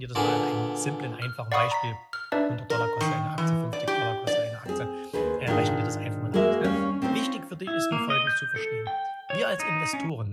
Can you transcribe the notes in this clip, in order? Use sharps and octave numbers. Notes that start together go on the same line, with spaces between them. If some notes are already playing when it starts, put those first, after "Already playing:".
A#2 D3 B3 D4 G#4 A#4
F6
D5 F5 F#5 B5 C#6 D#6
A#5 B6
F6
D4 D#4 B4 D5 E5 A5
A#4
D#3
E3
D5
G4
D5
C4 G#4
D#2 G#4 B4 C5
G#2 D#3 D4 E4 F4 G#4
G#3 A#3 F#4 A#4 E5
D#2 G3 C#4 C#5 F5
C4 C#4 D#4 F4 C5
E4
A#3
D#5
G6
A4
G5
C#5
D#4
C#4